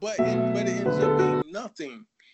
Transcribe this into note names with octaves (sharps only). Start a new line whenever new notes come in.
B2 F#3 A3 E5
D3 B3 B4
A4
F#4